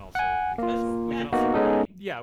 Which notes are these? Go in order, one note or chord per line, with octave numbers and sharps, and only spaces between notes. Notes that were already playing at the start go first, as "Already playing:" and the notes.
F#5 G#5
A#3 F4
A#3 B3 D#4 F#4
G#3 B3 C#4 D#4 G#4 A4